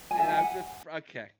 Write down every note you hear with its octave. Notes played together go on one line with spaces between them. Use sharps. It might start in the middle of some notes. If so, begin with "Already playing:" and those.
G#5
E5
G#5
F#5